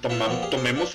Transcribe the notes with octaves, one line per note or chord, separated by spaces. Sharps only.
E4 F4 A4 B4 E5 F5
A#2 F3 A#3 B3 A4
G4 G#4 F5
G#4 C5 C6 D6
D4 F4 B4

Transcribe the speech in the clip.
tomemos